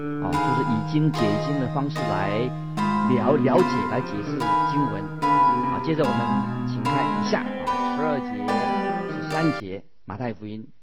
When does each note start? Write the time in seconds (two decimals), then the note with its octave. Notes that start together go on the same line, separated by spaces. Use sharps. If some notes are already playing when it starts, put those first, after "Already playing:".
Already playing: D3
0.33 D#3 G#4 B4 F5 G#5
1.14 F4 G#4 C5 D#5
1.95 F4 G#4 C5 D#5
2.77 G#2 F4 C5 F5 B5
3.18 B2
3.54 D3
3.58 C3 F4 C5 F5 B5
3.99 F3
4.13 D#3
4.27 D3
4.40 D#3 B4 F5 G#5 B5
5.22 D3 B4 F5 G#5 B5
5.36 C3
5.49 B2
5.63 C3
6.03 G#2 C5 F5 G#5 B5
6.14 B2
6.26 G#2
6.44 B2
6.75 C3
6.85 D3 C5 F5 G#5 B5
7.05 G#3
7.26 B3
7.46 C4
7.67 B3 G4 B4 D5 G5
8.48 G#3 G4 B4 D5 G5
8.61 G#3
8.69 G3
8.84 G3
8.89 F3
9.09 D#3
9.30 G4 D5 F5